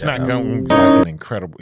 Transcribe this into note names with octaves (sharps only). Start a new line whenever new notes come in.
C3
C#4 D#4 E4 A#4 C#5